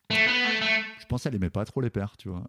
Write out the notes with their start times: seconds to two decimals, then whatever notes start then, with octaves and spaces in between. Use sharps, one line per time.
0.11 A3
0.27 B3
0.45 A3
0.61 A3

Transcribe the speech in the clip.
Je pense qu'elle aimait pas trop les pères, tu vois.